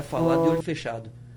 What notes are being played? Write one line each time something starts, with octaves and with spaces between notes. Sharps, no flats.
E3